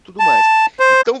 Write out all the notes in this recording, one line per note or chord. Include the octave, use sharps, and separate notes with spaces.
A5
C5